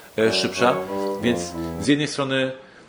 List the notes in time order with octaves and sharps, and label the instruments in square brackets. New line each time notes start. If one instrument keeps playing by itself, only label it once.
[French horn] F#2 [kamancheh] D5
[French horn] F#2 [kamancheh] C#5
[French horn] G2 [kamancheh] B4
[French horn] F2 [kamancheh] F4
[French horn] E2 [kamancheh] E4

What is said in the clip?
e, szybsza, więc z jednej strony